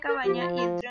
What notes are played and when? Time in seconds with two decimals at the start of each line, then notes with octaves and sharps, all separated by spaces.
0.08 A#4
0.25 F3 G4
0.41 F4
0.57 F4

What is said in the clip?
cabaña y entró